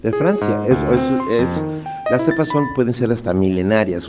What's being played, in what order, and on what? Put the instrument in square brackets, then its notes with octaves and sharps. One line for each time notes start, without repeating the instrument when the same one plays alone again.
[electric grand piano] G#4
G#2
D2
C4
C6
F2
D#3
G5
D#5
E4
A6
B5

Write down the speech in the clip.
De Francia. Es, es- es- las cepas son, pueden ser hasta milenarias.